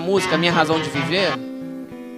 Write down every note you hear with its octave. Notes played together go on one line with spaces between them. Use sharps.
F#3
F3
D#3
D#3
E3
D#3